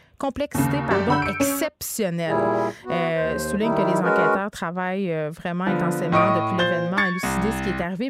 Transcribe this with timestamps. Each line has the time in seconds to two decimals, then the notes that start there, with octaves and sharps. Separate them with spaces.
0.55 D#2 C#3
0.90 F#2 G4 D5
1.08 D3 F#5 B5 E6 G6
1.22 C#7 D7
1.40 C#4
2.28 A#2 G3 E4 G#4
2.85 B3 F#4
3.16 D#2 C5
3.61 D#3 G3 D#4 E4
4.03 G#3 C#4 F#4 A#4 B4
5.66 D3 F3 B3
6.12 A2 D#5 C#6 D#6 D7
6.58 A#2 C5 G6 A6 G7
6.97 C#6 G#6 A6 C#7
7.23 C2